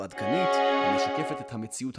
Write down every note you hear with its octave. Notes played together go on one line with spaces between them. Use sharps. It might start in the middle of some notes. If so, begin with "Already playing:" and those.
C#4 F#4 G#4 D#5 F#5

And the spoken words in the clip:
עדכנית, המשקפת את המציאות